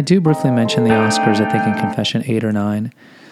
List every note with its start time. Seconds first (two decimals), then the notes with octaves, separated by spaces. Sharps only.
0.25 C4 D#4
0.65 G#4 A4 C5
0.90 A3 D4 D#4 G5